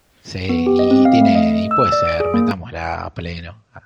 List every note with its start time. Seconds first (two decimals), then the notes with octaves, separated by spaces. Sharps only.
0.49 B3
0.66 G4
0.79 D#5
0.91 C4
1.05 F5
1.21 A3
1.35 D#5
1.71 E6
1.92 D5
2.07 D7
2.20 G#4
2.34 A#3